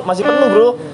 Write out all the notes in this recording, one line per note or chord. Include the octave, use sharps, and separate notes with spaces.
D4